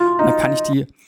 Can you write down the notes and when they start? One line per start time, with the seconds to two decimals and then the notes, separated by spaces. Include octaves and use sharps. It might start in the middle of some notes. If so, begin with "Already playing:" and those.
Already playing: F4
0.19 D#4